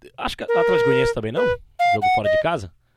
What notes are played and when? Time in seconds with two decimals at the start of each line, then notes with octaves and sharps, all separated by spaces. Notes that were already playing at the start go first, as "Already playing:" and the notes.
0.48 A#4
1.36 B4
1.80 F5
2.02 F#5
2.24 D#5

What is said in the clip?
acho que Atlético Goianiense também não? Jogo fora de casa?